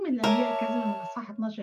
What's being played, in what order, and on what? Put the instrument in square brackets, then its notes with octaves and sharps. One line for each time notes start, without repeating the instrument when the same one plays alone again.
[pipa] A#4 [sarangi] C#5 [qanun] E5 G#5 D6 [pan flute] A5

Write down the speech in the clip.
من الأنبياء الكاذبة من أصحاح 12